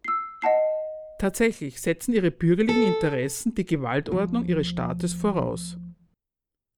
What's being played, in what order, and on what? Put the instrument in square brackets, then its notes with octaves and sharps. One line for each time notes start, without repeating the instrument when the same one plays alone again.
[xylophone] E6 C7
D#5 F#5 A5 C7
[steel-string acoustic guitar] A4
[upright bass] D2 F3